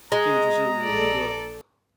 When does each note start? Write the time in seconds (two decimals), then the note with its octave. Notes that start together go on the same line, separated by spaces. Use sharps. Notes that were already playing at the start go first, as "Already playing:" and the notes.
0.12 G#3 A#5
0.84 A#1 A4 D5